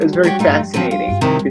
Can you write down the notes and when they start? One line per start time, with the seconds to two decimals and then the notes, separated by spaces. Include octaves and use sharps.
0.01 D2
0.23 F#4 G4 A#4 C#5
0.39 A3 D#4 F4
0.74 F3 F#3 C4 B4
0.91 F4
1.21 C3 D#3 C4 E4 G4